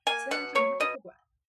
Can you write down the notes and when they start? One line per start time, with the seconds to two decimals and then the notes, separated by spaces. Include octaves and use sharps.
0.07 A#3 G#5
0.31 B2 F#5
0.55 F#3 C#5
0.80 B2 D#5